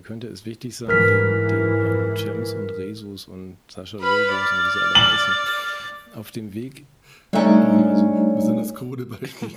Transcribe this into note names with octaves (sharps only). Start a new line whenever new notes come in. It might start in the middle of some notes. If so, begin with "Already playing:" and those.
G#2 E3 A#4 F6 B6
B4 B5 F6
D5
F#7
D3 G3 A3 C#4 D#4